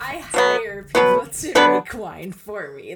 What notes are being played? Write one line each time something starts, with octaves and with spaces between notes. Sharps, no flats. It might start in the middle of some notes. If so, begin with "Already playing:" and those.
B2 F#3 B3
B2 F#3 B3 B4
D3 F#3 B3 D4 B4